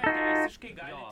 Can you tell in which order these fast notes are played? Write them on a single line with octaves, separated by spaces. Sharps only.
A4 D#4 F#4 F4